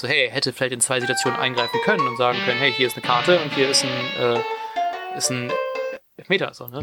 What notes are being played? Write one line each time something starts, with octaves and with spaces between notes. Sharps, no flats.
G5
A#3
B5
A#4
C#6
G3
A4
D#3 D4
C#4 D4
C#5
A4
A5
F4
F#4
D5
C5
C5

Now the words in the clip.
so, hey, hätte vielleicht in zwei Situationen eingreifen können und sagen können, hey, hier ist eine Karte und hier ist ein, äh, ist ein Meter, so, ne?